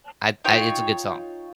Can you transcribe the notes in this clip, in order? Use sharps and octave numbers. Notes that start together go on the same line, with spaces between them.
D#4 F4 C#5 G5